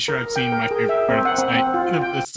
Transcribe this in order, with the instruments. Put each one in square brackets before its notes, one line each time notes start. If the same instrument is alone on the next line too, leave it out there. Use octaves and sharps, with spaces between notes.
[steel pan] A#4
G5
A#4
G#4
E5
C4
F#5
C4
C4
F4
G5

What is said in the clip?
sure I've seen my favorite part of this night of this